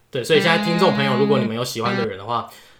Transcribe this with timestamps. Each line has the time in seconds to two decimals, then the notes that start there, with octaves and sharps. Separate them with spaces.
0.35 G3
0.47 G#3
1.86 G3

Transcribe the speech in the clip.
对，所以现在听众朋友，如果你们有喜欢的人的话，